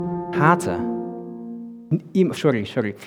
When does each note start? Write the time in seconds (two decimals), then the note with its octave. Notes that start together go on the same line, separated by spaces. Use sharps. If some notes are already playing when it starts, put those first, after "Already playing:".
Already playing: F3
0.35 F3
0.78 A#3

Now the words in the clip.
haten. Sorry, sorry.